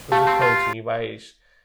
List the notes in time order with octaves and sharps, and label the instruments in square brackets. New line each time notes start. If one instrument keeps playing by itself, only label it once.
[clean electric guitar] A3 [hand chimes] G4 F5 A5
[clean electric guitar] C4
F4